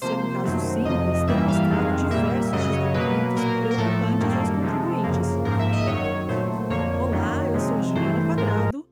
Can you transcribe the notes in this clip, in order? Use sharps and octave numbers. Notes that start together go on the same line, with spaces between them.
C3 F3 A#3 C5
F#2 D#3 F#3 A3
F2 C3 F3 D#5
G2 E3 G3 A#3 E5
F5
F2 C3 D#3 G#3
A#2 G3 A#3 E5
F#2 C#3 F#3 D#5
C#5
B2 F#3 A#3 B4
A#2 F#3 A#3 A#4
A#4
A2 F3 A3 A4
F#2 D#3 G3 A#3
C3 F3 G#3
F#2 C#3 F3 A#3
G#2 F3 A#3 A#4
E5
D#5
F#2 D#3 F#3 C#5
A#2 F#3 A3 C5
F2 D3 F3 A#3 C#5
F#2 D#3 F#3 A#3
C3 F3 G#3
G2 E3 A3 C5
G#2 F3 G#3 A#4